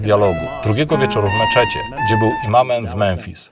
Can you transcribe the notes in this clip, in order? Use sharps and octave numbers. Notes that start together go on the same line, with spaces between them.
E5
G#3
A#5
A5